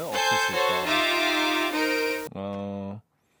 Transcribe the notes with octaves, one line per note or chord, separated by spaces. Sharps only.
A4 C5 G#5 G6
F#4 A4 C5 C#5
D#4 F4 G4 E5 D6
D#4 A#4 C5 D7